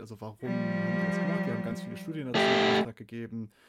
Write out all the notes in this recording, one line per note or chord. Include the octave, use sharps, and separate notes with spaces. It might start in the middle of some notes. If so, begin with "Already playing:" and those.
F3 G3
A3 G4 E5